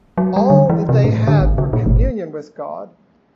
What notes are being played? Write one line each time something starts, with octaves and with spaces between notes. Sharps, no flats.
F#3
G3
D3
E3
C3
A2
D3
G#1
C#3
A#2
G1